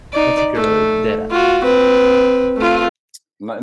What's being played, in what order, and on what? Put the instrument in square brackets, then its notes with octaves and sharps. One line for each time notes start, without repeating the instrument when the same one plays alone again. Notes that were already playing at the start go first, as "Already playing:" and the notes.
[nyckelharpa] D#4 D5
A3
F4 F#4
C4 B4
A3 F4